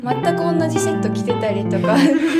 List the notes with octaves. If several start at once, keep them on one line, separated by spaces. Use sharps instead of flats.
A4
F3 G4
F3
A#2
A2 G4
G3
G3
A2 A4
A2
F3
F3 C5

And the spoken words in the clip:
全く同じセット着てたりとかし